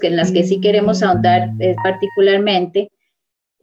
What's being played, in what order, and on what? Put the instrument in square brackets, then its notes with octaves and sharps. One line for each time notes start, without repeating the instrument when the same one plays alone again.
[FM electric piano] F#3
F#3
A2
A#5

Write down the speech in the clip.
que en las que sí queremos ahondar particularmente.